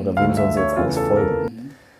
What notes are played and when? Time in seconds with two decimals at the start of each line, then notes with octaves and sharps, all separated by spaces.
0.17 D2 D3 A3 F5
0.37 E5
0.57 C#5
0.77 E2 C#3 E3 A3 F4
0.97 A4
1.17 A#4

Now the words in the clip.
oder wem sollen sie jetzt alles folgen.